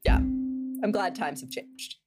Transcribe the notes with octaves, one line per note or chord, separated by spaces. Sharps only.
C4 D4